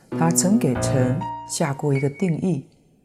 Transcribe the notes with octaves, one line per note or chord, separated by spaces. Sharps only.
B2
A#1
A#5
C#7